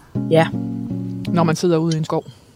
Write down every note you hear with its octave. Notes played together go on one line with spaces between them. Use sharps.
B2 G#3 C#4
A#2 F#3 A#3 C#4
A#2 F#3 C#4
A#2 G#3 C#4